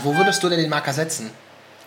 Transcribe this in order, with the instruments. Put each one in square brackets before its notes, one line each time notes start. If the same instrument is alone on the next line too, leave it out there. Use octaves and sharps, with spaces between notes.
[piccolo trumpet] G5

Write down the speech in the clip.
Wo würdest du denn den Marker setzen?